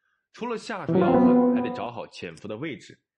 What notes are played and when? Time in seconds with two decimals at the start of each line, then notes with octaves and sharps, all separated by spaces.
0.89 E3
0.95 F#3
1.01 F4
1.08 C4
1.14 B3